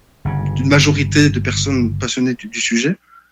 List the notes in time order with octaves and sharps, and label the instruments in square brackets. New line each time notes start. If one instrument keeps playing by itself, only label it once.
[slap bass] G1 C#3